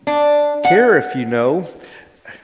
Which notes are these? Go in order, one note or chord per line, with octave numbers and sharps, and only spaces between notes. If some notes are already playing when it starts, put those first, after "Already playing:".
D4
F#5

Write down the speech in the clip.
care if you know,